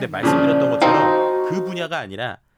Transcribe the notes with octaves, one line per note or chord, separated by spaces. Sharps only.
A#2 C#3 F3 D5
D#3 F3 C4 D#4 F#4